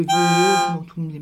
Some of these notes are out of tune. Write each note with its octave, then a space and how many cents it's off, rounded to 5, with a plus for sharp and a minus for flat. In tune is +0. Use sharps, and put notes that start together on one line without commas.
F3 +5 G5 +40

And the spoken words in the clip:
vieillot, tout, le monde me dit